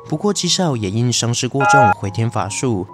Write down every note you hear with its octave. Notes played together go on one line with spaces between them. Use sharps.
D#5 G#5 F6